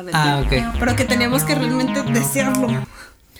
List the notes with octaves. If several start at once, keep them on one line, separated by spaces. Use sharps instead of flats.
D4
G#1
A#3
C#2
G#2
G#3
D#3
D#4
G#3
C#3
G#3
C3